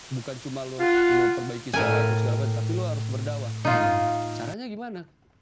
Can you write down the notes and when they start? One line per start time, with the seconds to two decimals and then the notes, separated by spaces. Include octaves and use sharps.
0.80 F4 F#5
1.73 A2 A#4 G#5
3.65 D#4 F4